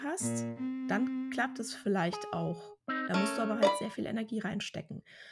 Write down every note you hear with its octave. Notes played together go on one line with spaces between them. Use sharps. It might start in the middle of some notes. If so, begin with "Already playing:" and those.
A#2
C4
G#4
C4 D#4
A3 C#4 A#4 C#5
D5 A#5 B5